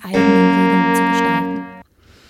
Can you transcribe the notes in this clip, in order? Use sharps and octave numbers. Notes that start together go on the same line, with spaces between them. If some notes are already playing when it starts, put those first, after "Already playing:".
F#2 A#3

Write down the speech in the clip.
eigenen Regeln zu gestalten.